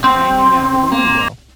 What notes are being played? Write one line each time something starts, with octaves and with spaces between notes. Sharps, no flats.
C4
A#3